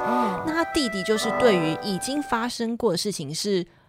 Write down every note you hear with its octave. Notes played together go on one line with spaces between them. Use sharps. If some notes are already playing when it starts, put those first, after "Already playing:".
Already playing: B2 B3 D4
E5
G5
E5
D5
E2 D3 G3 B3 E5
G5